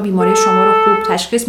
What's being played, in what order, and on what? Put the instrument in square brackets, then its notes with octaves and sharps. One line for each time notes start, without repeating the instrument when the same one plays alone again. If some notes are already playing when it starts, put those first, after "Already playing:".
[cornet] A4